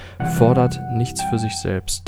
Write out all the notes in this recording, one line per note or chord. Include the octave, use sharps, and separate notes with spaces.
C3 E3 G3 F#5
G5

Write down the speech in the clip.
fordert nichts für sich selbst.